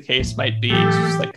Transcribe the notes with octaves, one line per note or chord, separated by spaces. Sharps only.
A2
E3 F#3 A3 G4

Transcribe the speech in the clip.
case might be. It's just like